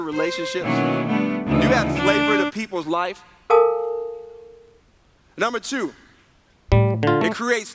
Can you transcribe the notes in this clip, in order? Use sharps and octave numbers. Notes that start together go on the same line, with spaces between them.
C5
B2 D#3 E3 F#3 A#3 C#4
G3 A3 B3 D4
D2 C#3 E3 F3 D#4
D4
A4 A#4 F5 G#5 A5 D#6
A2 G3
D3 F4
A3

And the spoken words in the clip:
relationships? Do you add flavor to people's life? Number two, it creates